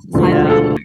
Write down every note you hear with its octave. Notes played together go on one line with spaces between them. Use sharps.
E1 D2 D3 F3
F4
A4